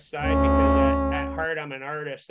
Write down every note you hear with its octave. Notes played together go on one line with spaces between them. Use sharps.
D2 C#4